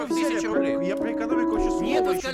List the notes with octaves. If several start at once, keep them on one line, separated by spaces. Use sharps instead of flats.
E4
C#4
D#4
E4
F#4
E4
F#4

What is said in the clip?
вы взяли? тысяч Про- рублей. Я про экономику вообще слова Нет, еще сказали,